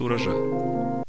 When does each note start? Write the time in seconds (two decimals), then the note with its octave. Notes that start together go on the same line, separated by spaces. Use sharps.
0.08 C3 C5
0.20 A#4
0.30 D#3 G#4
0.52 C3 F4
0.74 A#3